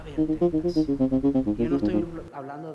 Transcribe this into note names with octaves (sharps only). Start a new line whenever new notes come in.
D#3
D#3
F3
D#3
F3
D#3
C#3
C3
C3
C#3
C3
G#2
A#2
C#3
G#2
G#2